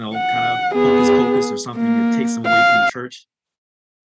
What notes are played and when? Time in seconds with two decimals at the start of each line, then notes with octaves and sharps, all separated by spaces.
0.15 F#5
0.74 B3 G#4
1.77 A#3
2.47 F5